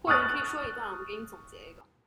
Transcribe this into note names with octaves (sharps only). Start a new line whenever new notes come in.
C#6 D#6 F6 F#6 A6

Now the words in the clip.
或者你可以说一段，我们给你总结一个，